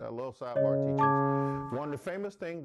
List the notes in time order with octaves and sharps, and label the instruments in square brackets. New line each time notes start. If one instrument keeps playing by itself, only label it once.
[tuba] C#3 [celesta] C#5 D#5
[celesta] A5 D6 G#6